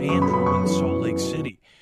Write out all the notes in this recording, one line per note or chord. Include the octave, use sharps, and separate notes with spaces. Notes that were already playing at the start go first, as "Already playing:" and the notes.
Already playing: C#3 F#3 B3
F#2 C#6
B5
C#3 F#3 B3
B5
F#2 C#6
E3 B3
F#2
E3 B3
B2